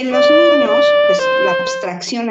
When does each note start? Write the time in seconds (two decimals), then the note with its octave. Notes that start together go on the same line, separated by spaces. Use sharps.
0.14 D5
0.68 D5
1.22 C5